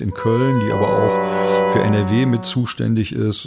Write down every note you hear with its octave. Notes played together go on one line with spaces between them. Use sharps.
B4
G2 F#3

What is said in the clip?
in Köln, die aber auch für NRW mit zuständig ist.